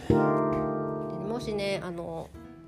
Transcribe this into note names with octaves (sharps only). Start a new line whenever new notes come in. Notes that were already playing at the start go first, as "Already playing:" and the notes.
D3 A3 D#4 F4 G4 A#4